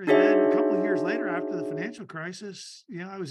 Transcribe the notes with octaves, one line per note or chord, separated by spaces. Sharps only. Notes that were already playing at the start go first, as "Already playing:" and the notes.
D4 D#4 F#4 G#4 C#5 E5